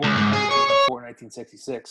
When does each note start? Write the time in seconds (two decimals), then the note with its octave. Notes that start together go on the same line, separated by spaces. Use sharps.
0.04 C#2
0.18 G#2
0.33 G#4
0.51 C#5
0.70 C#5